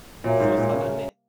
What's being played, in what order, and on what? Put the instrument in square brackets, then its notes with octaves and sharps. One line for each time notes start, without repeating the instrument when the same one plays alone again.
[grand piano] A#2 [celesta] F#4 C#5 E5 A#5
[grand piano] G#2
A#2
C#3